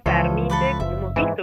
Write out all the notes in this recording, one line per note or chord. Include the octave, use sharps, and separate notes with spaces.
C#2 E3 F3 E4 A4 C#5
A4 B4 D6
F#1 E5
G#2 E3 C4 E4